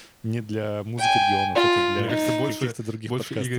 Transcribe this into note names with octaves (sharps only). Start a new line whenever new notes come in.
G5 G#5
F4
D#4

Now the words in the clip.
Не для музыки регионов, это для Мне кажется, больше, каких-то других больше подкастов.